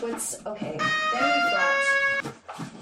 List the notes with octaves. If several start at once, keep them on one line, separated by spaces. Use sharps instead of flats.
D#5
F5
C#5